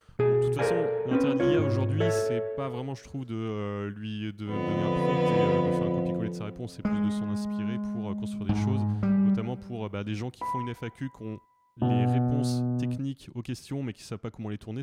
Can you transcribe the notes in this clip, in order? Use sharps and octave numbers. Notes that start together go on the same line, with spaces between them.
B2 G#4
A4 A#4 C5 D5 F5 G#5
C4 C#4 B4
C2 F4 C#5
G#2 C#5
A4 C#5 E5
F2 D3 B3
G#3
G#2
G3
B5
B2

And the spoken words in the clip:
bon, de toute façon, l'intérêt de l'IA aujourd'hui, c'est pas vraiment, je trouve, de euh, lui de donner un prompt et euh, de faire un copier-coller de sa réponse. C'est plus de s'en inspirer pour euh, construire des choses, notamment pour bah, des gens qui font une FAQ, qui ont les réponses techniques aux questions, mais qui savent pas comment les tourner.